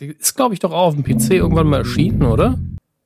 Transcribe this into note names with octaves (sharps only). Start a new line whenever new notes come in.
C3 A3 B3
B1 G2 F#3
B2
G#2 B2
G1 C#2
F1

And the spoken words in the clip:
Ist, glaube ich, doch auch auf dem PC irgendwann mal erschienen, oder?